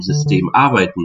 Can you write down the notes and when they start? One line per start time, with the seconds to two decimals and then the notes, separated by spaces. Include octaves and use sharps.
0.09 D3
0.26 D3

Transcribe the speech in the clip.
System arbeiten